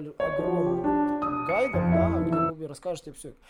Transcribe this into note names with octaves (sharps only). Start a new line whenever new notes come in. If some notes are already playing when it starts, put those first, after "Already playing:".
C#5
F3
G4
D4
D#6
C#7
F2
E4
E3
E6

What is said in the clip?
огромным таким гайдом, да, где вы расскажете все.